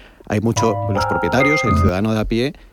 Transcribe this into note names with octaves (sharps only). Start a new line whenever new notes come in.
G#2 D5 F5 B5
C5 G5 G#5 A#5 E6 F6
C5 G5 D#6 C7
F2 C#3 G#3 A3 D5 D#6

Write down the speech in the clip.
hay mucho, los propietarios, el ciudadano de a pie,